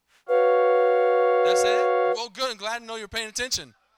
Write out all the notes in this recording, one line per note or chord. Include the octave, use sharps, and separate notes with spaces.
F#4 B4 C#5 F5